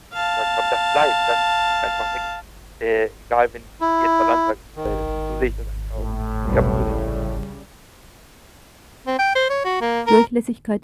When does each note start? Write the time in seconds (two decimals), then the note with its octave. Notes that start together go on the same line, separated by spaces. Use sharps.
0.13 F5 A5
3.81 E4
4.76 D#3
5.98 A2
6.44 C2 F#2 B2
6.83 C#3 G3
9.07 C4
9.19 G5
9.35 C5
9.50 C#5
9.65 F#4
9.81 A#3
10.07 A#4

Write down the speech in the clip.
gesagt haben, das bleibt, das ist nicht einfach weg, äh, egal wenn jetzt der Landtag entscheidet. Und so sehe ich das eigentlich auch eher positiv. Durchlässigkeit